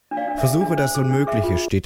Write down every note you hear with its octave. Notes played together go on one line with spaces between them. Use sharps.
D4
D5 F5
D4
E5
G#4
D4
C5
G#4
D4
G#4 E5
F4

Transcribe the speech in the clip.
Versuche das Unmögliche steht